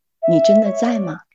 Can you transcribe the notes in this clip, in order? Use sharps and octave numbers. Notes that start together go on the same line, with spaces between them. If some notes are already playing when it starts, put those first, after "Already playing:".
E5
C#5
D5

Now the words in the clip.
你真的在吗？